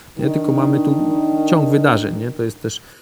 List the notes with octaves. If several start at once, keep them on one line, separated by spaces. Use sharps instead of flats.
D#3 D4 D#4